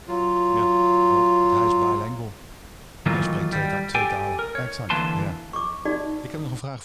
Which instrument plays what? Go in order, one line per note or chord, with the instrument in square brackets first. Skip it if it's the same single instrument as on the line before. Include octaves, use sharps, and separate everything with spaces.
[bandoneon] F#3 F4
[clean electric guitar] D#3 E3 F#3 A3 A#3 F4
G3
G4 A4 G5 G#5
A#4
C#5
D3 E3 A#3 B4 A5 C6
[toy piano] C#6 D6
D#4 F#4 D5